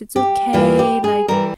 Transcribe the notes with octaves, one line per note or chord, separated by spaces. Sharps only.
G4
E2 E3 G3 F4
G4
G#4
E3 G3 A#4